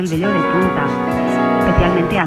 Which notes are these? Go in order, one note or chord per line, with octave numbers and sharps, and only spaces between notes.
B2 C#4 C#5
A#4
F#3 B3 B4
A#4
A#3 G#4
B2 B3 B4
B2 E4 E5
D#4 D#5
F#3 C#4 C#5
G#4
A#3
B2
D#3